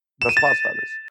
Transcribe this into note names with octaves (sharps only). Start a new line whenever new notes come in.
E7
D#7
A6